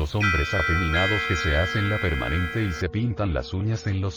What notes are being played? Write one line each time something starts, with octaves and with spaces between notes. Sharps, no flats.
E6 F6 G6 B6 D7 D#7
F6 G#6 C7 G7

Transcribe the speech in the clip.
los hombres afeminados que se hacen la permanente y se pintan las uñas en los